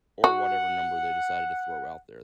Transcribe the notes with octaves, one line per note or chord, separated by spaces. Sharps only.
F#4 F#5